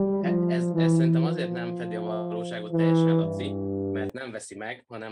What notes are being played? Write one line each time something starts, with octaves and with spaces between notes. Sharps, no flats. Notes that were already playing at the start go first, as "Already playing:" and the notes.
Already playing: G3
F3
E3
F3
E3
G2